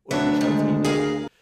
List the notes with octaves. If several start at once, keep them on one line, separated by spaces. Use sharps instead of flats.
D2 F#3 B3 D4 E5
D#3 G#3
G#4 A#4 F5